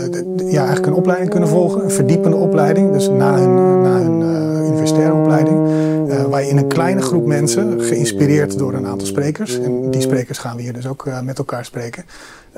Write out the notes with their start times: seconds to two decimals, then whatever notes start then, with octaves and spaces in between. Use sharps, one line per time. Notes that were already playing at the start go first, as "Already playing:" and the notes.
Already playing: F3
0.26 F#3
1.27 G#3
1.62 G3
3.33 F#3
4.01 E3
4.36 D#3
6.07 C#3
6.75 C3
7.09 A#2
8.12 G2
9.49 B2
9.82 C3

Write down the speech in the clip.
ja, eigenlijk een opleiding kunnen volgen. Een verdiepende opleiding, dus na hun, na hun universitaire opleiding. waar je in een kleine groep mensen, geïnspireerd door een aantal sprekers. En die sprekers gaan we hier dus ook met elkaar spreken.